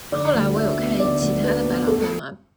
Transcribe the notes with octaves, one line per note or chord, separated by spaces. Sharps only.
D3 D5
D2
D4 E5
B3
D3 D5
D2
D4 B4
B3
A3 A4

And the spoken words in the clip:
后来我有看其他的百老汇嘛。